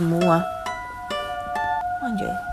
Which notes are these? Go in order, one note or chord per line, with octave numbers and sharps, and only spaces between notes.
E5
B5
D5
A5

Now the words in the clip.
semua anjay